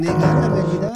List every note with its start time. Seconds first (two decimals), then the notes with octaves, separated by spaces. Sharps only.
0.08 G#1
0.23 G#1
0.37 G#1
0.52 G#1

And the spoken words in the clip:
Negar amigo. la realidad.